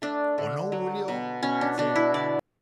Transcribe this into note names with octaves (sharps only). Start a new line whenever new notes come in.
A3 D4
D3
F#3
B2
B2 C#4
D4
B2 D4
E4
D3 D5